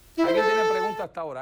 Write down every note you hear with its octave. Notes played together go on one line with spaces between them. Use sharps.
E4
C5
A4